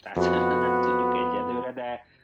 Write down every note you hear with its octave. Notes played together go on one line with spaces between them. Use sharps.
F2 B3 F#4